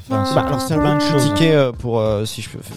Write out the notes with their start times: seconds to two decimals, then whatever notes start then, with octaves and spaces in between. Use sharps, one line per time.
0.09 C4
0.73 D4